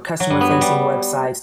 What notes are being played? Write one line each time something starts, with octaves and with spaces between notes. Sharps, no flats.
F#3
G2
B3
F#3
G3